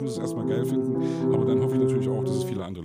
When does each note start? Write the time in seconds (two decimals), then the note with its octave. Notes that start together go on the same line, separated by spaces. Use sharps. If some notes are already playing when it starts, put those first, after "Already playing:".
Already playing: A3
0.16 E3
0.42 C3
0.69 C3
0.95 E3
1.20 C3
1.46 C3
1.72 C3
1.97 C3
2.23 F#3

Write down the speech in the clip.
muss es erstmal geil finden, aber dann hoffe ich natürlich auch, dass es viele andere